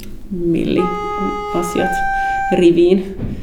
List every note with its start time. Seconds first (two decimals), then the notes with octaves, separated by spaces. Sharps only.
0.77 G#4
1.78 G5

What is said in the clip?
milliasiat riviin.